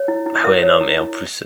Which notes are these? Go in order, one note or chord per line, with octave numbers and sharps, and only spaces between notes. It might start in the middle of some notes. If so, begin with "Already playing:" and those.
Already playing: C#5
E4
E4
A#4 E5
C#5
E4
E4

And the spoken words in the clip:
Bah ouais, non, mais en plus.